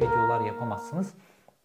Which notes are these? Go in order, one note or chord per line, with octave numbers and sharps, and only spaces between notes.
A#4